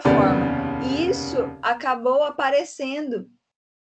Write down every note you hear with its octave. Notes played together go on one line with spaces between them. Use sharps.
F1 D#2 C#3 B3 G4 D5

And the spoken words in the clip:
forma. E isso acabou aparecendo